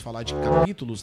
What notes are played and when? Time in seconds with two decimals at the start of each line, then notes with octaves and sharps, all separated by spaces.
0.21 D2
0.50 E3